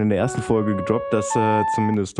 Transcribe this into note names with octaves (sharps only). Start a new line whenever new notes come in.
F#4
C#5
A5